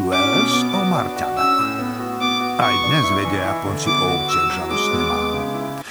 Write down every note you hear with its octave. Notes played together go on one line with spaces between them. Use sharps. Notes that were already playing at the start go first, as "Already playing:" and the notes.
Already playing: F#4
C#4 D6
B2
B3
F#4
D4
F#4
C#4 E6
A2
B3
F#4
B3 D6
F#4
B3 C#6
D4
E4
E3
E4
D3
B3 D6
F#4
F#4 E6
F#3
G#3 D6
B3
G#3
C#3
E4